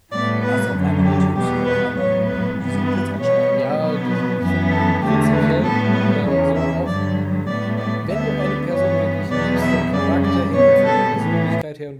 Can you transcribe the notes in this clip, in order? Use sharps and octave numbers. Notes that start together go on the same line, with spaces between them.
A2 G3 B3 D5
B4
F#2 D3 F#3
G4
E2 B2 G3 B3 G4
B4
A2 F#3 B3 C#5
B4
G2 E3 G3 B3
B4
B2 G3 B3 C#5
B2 F#3 B3
B4
F#2 E3 B3
A4
E2 D3 A3 G4
B4
A2 G3 B3 A4
B4
E2 C#3 E3 C#5
E5
G2 D3 F#3 D5
A2 G3 B3 D5
D5
D2 D3 G3 B3 E5
D5
G2 E3 B3 C#5
E2 B2 F#3 B3 D5
E5
F#2 C#3 G3 D5
D5
B2 G3 B3 C#5
A4
A2 E3 B3